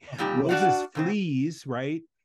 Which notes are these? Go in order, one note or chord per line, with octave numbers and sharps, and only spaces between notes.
F2 A#2 G3 D#4 G4
D4 F#4 D5 F5 F#5
E2 C#3 C4